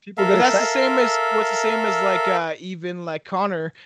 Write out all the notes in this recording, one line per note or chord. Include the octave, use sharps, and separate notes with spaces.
A4 A#4 E5 F5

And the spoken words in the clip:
people get that's the same as what's the same as like uh even like Conor